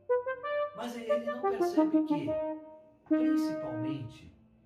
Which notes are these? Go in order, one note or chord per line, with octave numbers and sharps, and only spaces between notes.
B4
C5
D5
D5
D5
G4
F4
D#4
D#4
D4
D#4
D#4